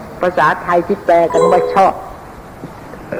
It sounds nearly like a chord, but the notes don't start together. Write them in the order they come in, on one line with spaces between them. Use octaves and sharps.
B5 G#4 B4 C6